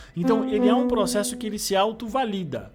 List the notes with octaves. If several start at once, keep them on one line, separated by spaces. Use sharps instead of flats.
C4
B3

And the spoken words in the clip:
Então, ele é um processo que ele se autovalida.